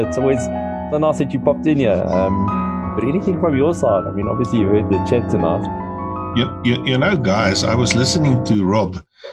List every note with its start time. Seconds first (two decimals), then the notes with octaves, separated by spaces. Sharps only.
0.03 E2 D#5
0.21 F#5
0.37 B2 F#3 F#5
0.55 G#5
0.72 E2 A5
1.08 B2 F#3
1.42 E2
1.78 B2 F#3
2.13 E2 B5
2.48 B2 F#3 D#6
2.83 G#1 C#6
3.18 F#2 D#3 G#3
3.53 G#1 F#6
3.88 F#2 D#3 G#3 E6
4.22 G#1 C#6
4.58 F#2 D#3 G#3
4.92 G#1 A5
5.28 F#2 D#3 G#3
5.40 G#5
5.63 G#1 A5
5.80 B5
5.98 F#2 D#3 C#6
6.16 D#6
6.33 G#1 E6
6.67 F#2 D#3
7.02 G#1
7.38 F#2 D#3
7.74 G#1
8.08 F#2 D#3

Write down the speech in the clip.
It's always so nice that you popped in here. Um, but anything from your side? I mean, obviously you heard the chat tonight. You, you, you know, guys, I was listening to Rob,